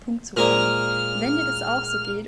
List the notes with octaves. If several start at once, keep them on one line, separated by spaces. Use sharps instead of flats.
A#2 G#3 A#3 A#4 C5 D5 F6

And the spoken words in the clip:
Punkt zu kommen. Wenn dir das auch so geht